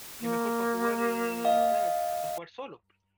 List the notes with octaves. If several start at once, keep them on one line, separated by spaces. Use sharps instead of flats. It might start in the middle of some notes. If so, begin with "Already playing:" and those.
A#3
D#5 F5